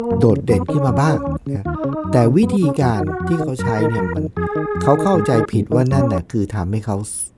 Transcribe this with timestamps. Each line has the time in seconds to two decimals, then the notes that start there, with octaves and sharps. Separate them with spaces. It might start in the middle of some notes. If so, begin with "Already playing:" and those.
Already playing: A#3
0.11 F#2
0.30 C#3
0.49 F2 B3
0.68 D#3 C#4
0.88 F2
1.07 D#3
1.27 D#2
1.46 C#3
1.65 D#2 F4
1.74 D#4
1.84 C#3 C#4
1.93 D#4
2.04 F#2
2.23 C#3
2.43 F#2 B3
2.62 C#3 C#4
2.81 F2 F#4
2.95 F#4
3.01 D#3
3.07 F#4
3.20 F2
3.39 D#3
3.59 F#2 A#4
3.78 D#3
3.98 F#2
4.17 D#3
4.37 F2 G#4
4.55 D#3
4.75 F2
4.95 D#3
5.14 G#2
5.33 D#3
5.53 G#2
5.72 D#3
5.91 F#2 C#4